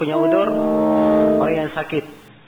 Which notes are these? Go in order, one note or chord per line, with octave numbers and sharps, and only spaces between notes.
E4
D#2 A3 D#4